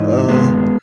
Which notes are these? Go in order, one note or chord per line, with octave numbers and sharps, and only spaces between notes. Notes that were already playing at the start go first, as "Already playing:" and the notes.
Already playing: G#2 E3 D#4
G2 D#3 G#3 B3